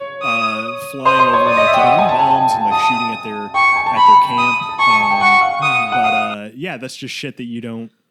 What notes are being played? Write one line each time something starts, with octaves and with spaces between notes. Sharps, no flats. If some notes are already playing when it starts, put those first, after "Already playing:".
Already playing: C#5
D#6
C5 D#6
C5
C#5
D5 D#6
D#5
E5
G5
F#5
G5
G#5
A5
G#5
A5
A5
A5 D#6
G5 C#6
G5
G#5
A5
A5 B5
D#6
A5
G#5 C#6
A5
G#5
G5
F#5 C#6
F5
D#6
F#5
F5 D#6